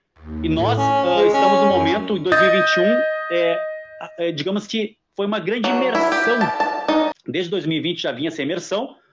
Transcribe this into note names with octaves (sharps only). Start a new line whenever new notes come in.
D#2
A2
C#4
G#3
C#4
F#2
D#5 D#6 G6 A6
F#3
E4
G4
A5
A5
D#4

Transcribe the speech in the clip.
E nós uh, estamos no momento, em 2021, é, é, digamos que foi uma grande imersão. Desde 2020 já vinha essa imersão,